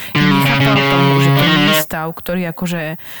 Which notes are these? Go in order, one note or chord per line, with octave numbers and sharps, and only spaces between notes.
D3
C#3
C#3
C#3
C#3
D3
D#3
D3
D#3